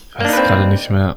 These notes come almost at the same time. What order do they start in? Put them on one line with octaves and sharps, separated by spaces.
A#3 D4 D#4 B4 C4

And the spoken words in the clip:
Ich weiß es gerade nicht mehr.